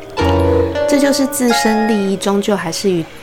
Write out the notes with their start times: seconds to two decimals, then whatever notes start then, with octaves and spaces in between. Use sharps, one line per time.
0.17 F2 C#3 E3 A#4 B4 A5
0.75 D4
1.48 F5 G#5 A#6 D#7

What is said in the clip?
这就是自身利益，终究还是与